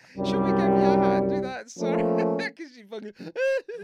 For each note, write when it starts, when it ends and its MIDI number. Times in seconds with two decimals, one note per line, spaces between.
0.17 1.47 36
0.17 1.47 42
0.17 1.47 55
1.79 2.46 53
1.79 2.46 57
1.79 2.46 58
1.79 2.46 61